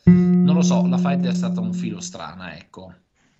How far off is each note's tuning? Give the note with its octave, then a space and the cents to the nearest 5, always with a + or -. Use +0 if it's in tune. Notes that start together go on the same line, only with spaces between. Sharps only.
F3 +40